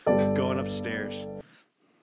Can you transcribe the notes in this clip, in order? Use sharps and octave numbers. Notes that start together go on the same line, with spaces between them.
G1 G2 G3 A4 D5